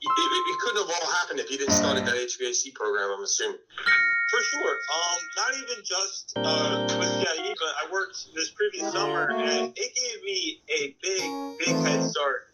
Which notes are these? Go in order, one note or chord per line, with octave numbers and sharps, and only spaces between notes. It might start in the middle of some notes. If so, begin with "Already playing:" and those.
C6 E6
A#1 G2 D#5
F6 A#6 C#7
A#2 G3 C4 D4 A#4 G6
F#4 F5
G#3 E4 G4
D3 F4 A#5
A3 A#3 F#4
C#4 A#4
E2 D#3 F3 A3 C4